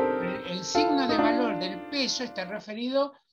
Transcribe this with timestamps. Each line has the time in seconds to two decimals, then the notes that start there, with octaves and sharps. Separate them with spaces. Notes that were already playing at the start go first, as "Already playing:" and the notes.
Already playing: C4 D4 D#4 G4 A4 A#4 C5
0.75 F4 A4
1.09 D#4
1.18 D4 F4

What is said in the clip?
El signo de valor del peso está referido